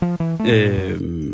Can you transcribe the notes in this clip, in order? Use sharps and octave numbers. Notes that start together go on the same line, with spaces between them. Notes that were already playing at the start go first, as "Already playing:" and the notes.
F3
E3
A3
A#2
F#2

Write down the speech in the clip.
øh,